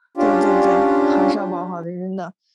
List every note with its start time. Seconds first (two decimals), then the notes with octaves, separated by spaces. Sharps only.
0.17 C#4 D4 F4 G4